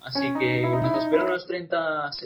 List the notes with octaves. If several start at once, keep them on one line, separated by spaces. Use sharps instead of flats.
C#4
D#4
E4
D#4
E4
D#4
E4